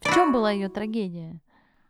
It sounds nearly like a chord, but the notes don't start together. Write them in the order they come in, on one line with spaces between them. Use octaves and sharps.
D5 E4 F#4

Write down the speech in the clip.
В чем была ее трагедия?